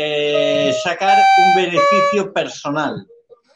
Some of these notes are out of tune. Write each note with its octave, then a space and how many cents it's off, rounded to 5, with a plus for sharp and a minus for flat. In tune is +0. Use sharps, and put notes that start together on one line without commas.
D#5 +15
G5 -15
C#5 +45